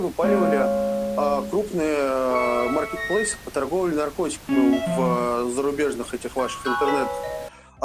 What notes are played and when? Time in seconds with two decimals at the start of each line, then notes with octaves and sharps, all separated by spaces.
0.23 G#3 C4 F4 C#5
2.31 A4 E5 C#6 C#7
2.97 A#6
4.49 C#4
4.73 E5
4.87 F3
6.39 C#6 G6
6.65 G#5 B5 C#6 E6 F#6 G6
6.85 B4 C#5 A5 B5 B6
7.24 D#5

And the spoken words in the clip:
выпаливали а, крупные э, маркетплейсы по торговле наркотиками в зарубежных этих ваших интернетах.